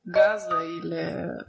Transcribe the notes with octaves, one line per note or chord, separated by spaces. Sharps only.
D#5
D#6